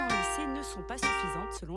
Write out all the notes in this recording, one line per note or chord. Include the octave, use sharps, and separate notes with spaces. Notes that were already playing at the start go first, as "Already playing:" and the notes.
Already playing: F4
G4 A#4
G4 A#4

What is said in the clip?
en lycée ne sont pas suffisantes selon